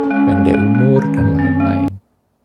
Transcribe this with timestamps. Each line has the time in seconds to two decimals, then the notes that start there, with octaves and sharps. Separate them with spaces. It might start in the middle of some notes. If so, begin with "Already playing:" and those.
Already playing: C#4 A4
0.11 G#3
0.32 G#3
0.54 G#3
0.75 G#3
0.96 D#3 C#4
1.17 D#3
1.39 C4
1.60 A3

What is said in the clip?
pendek umur, dan Hmm. lain-lain.